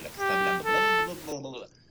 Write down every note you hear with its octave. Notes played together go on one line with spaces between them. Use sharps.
G4
A4